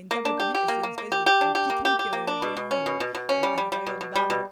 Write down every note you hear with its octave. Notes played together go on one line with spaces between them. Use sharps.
A#3
D4
G4
G4
A#3
A#3
A#3
G4
G4
D4
G4
A#3
G4
G4
A#3
D4
B2
B2
C#4
B2
B2
B2
C#4
G3
G3
G3
B2
B2
G3
B2